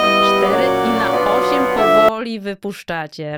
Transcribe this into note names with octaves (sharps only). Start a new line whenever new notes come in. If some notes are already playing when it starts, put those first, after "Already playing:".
Already playing: G3 B3 E4 D#5
A#2 F#3 A#3 C#4 F#4 D5
B2 F#3 B3 D4 F4
D3 F3 E5